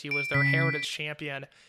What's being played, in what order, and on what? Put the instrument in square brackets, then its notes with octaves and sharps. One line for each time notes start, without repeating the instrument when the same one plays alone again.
[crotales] D7
[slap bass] C#3 [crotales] B6